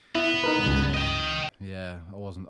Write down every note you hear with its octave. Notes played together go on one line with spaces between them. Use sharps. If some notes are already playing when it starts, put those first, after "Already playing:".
B3 E4
D#4 A#4 B4
C#2
D#5 G5